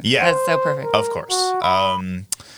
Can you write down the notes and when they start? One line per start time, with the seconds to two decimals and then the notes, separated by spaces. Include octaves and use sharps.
0.21 C5
0.84 A#4
1.30 F#4
1.63 B5